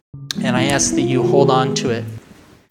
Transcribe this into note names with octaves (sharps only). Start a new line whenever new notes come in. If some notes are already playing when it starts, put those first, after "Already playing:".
C#3
E3 G3 A#3
A#2 E4
G3 B3
E4
C3 F4
F4
E3 A3 F#4
G4
D#3 G#4
G#3 B3
A2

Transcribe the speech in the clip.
And I ask that you hold on to it,